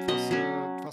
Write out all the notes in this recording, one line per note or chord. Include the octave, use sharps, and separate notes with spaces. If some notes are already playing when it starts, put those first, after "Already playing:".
Already playing: F#3 C#4
B2 D#5
F#3 C#4